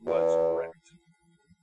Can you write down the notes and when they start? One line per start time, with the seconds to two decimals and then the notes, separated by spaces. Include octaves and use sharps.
0.06 E2